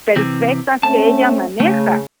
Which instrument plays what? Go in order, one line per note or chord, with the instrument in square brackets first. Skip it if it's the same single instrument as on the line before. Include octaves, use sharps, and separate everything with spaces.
[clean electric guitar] C3 E3 C4
[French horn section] A3 C4 C#4 [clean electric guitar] A5
[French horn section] C#3 [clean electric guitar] A3